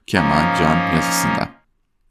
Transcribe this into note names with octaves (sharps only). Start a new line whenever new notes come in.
F3 A#3 C#4 D#4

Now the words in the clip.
Kemal Can yazısında.